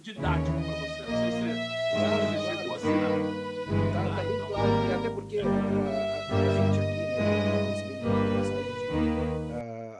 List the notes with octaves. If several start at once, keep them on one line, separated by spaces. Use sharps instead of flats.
D#2 C#3 E3 C#5
D#5
A#1 A#2 A#3 D#5
E5
G2 D#3 G#3
D#5
G2 D#3 A#3 B4
B4
G1 G2 E3 G#3
B4
G#1 G#2 G3 A#3 A#4
G1 G2 G3 A#3
E5
G1 G2 G3 A#3
D#5
G2 E3 G#3
G1 G2 G3 A#3 B4
D#2 D#3 A#3